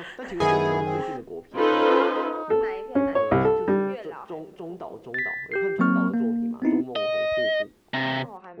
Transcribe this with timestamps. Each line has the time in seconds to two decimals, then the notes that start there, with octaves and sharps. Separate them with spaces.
0.40 F#2 D#3 B3 E4 G#4 G#5
0.86 C4
1.56 C#4 D#4 F4 A4 B4 C5
2.50 A4
2.95 C#4
3.15 C#5
3.31 C2
3.45 A4
3.68 G3
5.14 A6 B6
5.52 G4 G6 C7
5.79 F#3 A#3 C4 C#6 F6
6.14 A#3
6.62 B3 C4 D#4 E4
6.96 D#5
7.94 C3